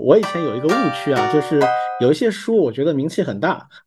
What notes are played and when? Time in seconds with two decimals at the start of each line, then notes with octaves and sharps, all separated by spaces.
0.23 D5 G5 B5
0.69 G4 A#4 D5 F5
1.16 F#4 A#4 D5
1.61 C5 D#5 F#5 B5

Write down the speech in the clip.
我以前有一个误区啊，就是有一些书我觉得名气很大，